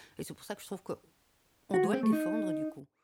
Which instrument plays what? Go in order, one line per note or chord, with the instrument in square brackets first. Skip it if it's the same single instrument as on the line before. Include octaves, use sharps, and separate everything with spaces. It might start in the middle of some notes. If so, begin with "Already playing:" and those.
[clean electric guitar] F#4
G#3
C4
A3
D#4